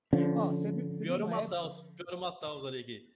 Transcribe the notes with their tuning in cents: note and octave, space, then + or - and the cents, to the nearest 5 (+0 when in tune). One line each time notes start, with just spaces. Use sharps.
D3 -25 F3 -10 C#4 +0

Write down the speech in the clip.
ó, teve, teve pior é o uma época- Mataus, pior é o Mataus ali que,